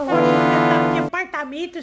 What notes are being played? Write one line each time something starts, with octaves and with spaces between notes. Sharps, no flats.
D3 E3 B3 D4 F4